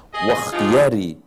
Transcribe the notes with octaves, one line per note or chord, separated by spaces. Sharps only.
G#4 D#5
F3 G#3 D#4 F4 G4 G#4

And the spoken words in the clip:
wakhtiyari.